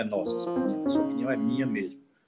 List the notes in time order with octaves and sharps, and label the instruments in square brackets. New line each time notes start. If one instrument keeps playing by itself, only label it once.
[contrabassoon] D#3
[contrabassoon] F3 [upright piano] A#3
[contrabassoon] F3
[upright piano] C4
[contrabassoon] D#3
[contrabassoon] C#3 [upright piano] C#4
[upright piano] D#4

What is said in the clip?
é nossa essa opinião, essa opinião é minha mesmo,